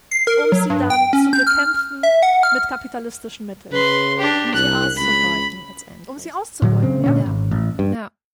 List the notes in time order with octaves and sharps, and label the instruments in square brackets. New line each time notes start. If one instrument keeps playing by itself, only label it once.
[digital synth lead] C7
A#4
F#3
G2
G5
C#4
G6
F6
E5
F#5
F6
[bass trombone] C#3 [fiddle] B4 C6
[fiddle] D4 G4
[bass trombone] C2 [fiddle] F#6
[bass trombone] C#2 [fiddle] B5
[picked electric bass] A2 D3 F#3
C#3 C4
A#2 D3 C#4
G#1
A1
G2